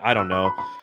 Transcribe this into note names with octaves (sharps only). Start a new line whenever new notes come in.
F#6
E6
C#6
B5
B5